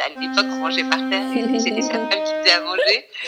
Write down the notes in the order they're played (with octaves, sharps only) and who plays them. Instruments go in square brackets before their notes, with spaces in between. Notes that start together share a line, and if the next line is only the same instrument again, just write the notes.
[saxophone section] C4
[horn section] D#4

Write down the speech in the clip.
À l'époque, on mangeait par terre, et c'était sa femme qui faisait à manger.